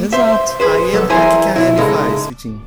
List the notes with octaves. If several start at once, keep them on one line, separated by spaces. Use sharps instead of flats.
C5 E5
G#4 B4 C5
F#3 A4
E2 E4 A#4 C5 G#5 A#5
B1 E4
C#3 G#3 D#4 A4